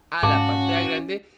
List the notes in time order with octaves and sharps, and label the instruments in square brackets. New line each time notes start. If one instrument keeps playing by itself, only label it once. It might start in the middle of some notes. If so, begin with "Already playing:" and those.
[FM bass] G#2 [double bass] C#4 [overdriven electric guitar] F#4 [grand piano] F5 A5 D6